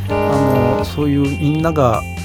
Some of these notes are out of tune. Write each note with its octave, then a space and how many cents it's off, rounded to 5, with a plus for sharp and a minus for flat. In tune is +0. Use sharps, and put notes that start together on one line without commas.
G#3 +0 D4 +5 A#4 +0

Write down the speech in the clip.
あのそういうみんなが